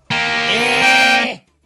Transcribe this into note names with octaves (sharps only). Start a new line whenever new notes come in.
A#3 G4
A#3 G5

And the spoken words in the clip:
¡Eh!